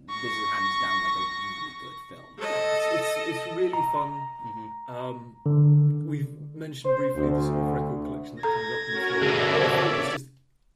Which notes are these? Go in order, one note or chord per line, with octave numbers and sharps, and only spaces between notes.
C#6 A#6
A4 D#5
A#5
D3
C5
D2
A4 A#5 G#6 A#6
C#4 F#4 A#4
B2 D3 G#4 C#5 D5 E5
A#4 C5